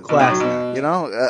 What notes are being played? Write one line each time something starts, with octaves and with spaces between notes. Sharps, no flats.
B2
A2
F#3
B2